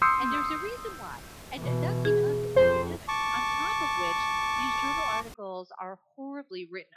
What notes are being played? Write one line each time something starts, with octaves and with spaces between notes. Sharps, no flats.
C6 D#6 E6 G6 C7 C#7
B2 E3
G#4
F2 C5
A5 C#6 D6